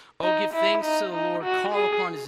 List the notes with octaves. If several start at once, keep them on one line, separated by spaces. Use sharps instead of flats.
D#4
E4
D#4
D#4
F#4
G#4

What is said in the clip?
Oh, give thanks to the Lord, call upon his